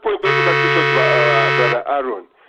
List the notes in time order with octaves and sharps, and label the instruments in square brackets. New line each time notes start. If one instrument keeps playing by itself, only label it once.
[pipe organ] C#3 F#4 A4